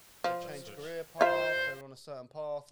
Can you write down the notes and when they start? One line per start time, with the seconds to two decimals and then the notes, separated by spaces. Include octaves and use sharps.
0.24 F3
1.21 F4 C5 E5